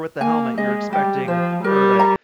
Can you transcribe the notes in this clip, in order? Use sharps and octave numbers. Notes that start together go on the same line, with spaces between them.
A#3 G#5
G#3 D#5
G3 G4
F3 C5
G3 A#4
A#5